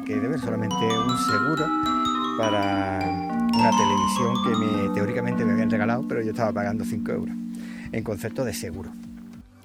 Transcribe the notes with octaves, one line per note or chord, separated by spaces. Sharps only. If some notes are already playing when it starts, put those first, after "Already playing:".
Already playing: C4
B3
F#3
D#3 B5
D6
B3
E6
G4 F6
D#4 E6
B3 E6
D#6
G4
C#6
D4 B5
G5
D4
F3 G5
A#3
A#5
G3 A5
C6
B5
G3
C6
G3 C#6
D6
D4
D#6
F#3
F#3
A#3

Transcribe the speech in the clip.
que deber, solamente un seguro para una televisión que me, teóricamente me habían regalado, pero yo estaba pagando 5 euros en concepto de seguro.